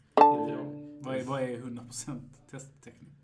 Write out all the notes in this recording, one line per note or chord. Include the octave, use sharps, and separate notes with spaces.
D3 A5